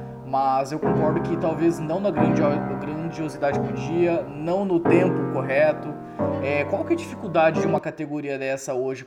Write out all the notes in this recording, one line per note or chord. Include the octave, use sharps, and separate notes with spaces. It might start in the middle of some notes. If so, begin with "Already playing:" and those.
Already playing: C2 C3 G3 A#3
C#2 C3 F3 G#3
C2 A#2 G3 C4 D#4
C2 A#2 G#3
C3 F3 A#3 D#4 G#4
G2 D#3 G3 C#4
G#2 D#3 G3 C#4 G4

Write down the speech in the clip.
mas eu concordo que talvez não na grandiosidade que podia, não no tempo correto. É, qual que é a dificuldade de uma categoria dessa hoje?